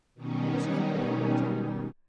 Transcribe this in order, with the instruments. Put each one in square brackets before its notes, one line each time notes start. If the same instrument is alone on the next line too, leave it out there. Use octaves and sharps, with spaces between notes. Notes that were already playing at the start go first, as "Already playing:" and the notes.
[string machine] B2 D#3 F#3 G3 C#4 D#4